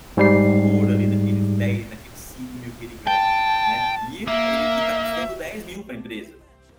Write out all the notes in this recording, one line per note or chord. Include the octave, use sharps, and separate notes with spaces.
G#2 G3 C7
G5 A5
A#3 E5